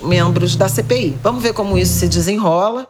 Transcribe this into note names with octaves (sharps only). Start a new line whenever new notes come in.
A#2 D3
E2 A#2 F3